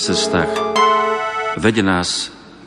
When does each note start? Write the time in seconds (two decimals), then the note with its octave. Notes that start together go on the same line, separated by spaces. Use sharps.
0.02 F#2 A3 G#4
0.56 D6
0.76 A4 E5 F#5 C6